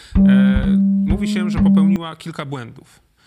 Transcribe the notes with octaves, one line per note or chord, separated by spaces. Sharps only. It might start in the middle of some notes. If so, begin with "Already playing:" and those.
G3
G#3
G3
G#3
G3